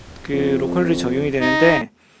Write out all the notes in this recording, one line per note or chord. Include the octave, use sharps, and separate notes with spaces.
F2
D#4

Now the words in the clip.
그 로컬 룰이 적용이 되는데